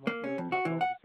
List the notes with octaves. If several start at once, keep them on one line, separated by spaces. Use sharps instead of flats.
A#3
C#4
F2
F#4
E3
F#5